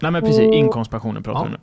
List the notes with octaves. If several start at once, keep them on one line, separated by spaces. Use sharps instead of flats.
A3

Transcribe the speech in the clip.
Nej men precis, inkomstpensionen pratar Ja, vi nu.